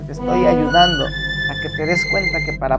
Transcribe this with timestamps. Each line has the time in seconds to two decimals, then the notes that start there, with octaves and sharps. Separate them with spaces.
0.20 B3
0.73 F#6
1.08 A6
1.84 C7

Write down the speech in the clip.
te estoy ayudando a que te des cuenta que para